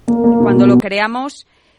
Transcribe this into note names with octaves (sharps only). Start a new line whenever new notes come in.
A#3
A#3
B2
B2